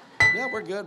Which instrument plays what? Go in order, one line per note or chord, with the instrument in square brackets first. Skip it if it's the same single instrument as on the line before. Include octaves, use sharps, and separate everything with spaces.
[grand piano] B6